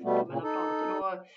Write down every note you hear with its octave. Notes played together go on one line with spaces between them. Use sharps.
B2 G3 A3 B3
A#2 C#3
D#4 A4